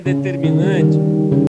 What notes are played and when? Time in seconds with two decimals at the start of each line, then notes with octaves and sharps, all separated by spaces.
0.06 C#3
0.44 D#3
0.62 G3
0.81 D#3
1.32 C#3